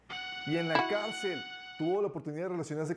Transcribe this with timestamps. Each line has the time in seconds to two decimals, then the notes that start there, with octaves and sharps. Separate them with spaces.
0.10 F#5 F#6
0.75 E4 F#4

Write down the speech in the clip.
Y en la cárcel tuvo la oportunidad de relacionarse